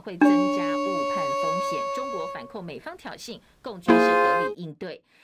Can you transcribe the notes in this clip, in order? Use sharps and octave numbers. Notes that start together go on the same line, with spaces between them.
D4 C#5
A#3 E4 F4 G#4 C5